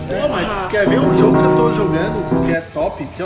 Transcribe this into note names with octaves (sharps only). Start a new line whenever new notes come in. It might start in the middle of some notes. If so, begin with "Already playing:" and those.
Already playing: B2 D#3
C3 E3
D#3 F#3
C3 E3
D#3 F#3
C3 E3